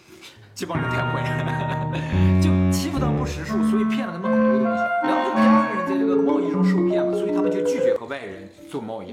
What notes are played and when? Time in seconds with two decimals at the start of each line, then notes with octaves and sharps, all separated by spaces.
0.75 D#2 B2 D#3 D#4 A#4
2.12 F#2
2.97 D2
3.49 A3
4.23 A3 C5
4.65 F5
5.03 C4 D#4
5.35 A3 C#5
5.87 C#4
6.01 A4
6.13 G#4
6.29 D#4
6.54 F#3
6.78 F4
6.90 D#5
7.13 G#4
7.29 D4
7.44 B4
7.65 B4
7.78 C5